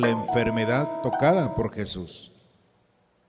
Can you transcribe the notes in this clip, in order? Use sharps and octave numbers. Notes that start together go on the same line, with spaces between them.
A#2 D4 D#4 C5
D#4 E4 F#5
F#5 G5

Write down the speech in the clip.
la enfermedad tocada por Jesús,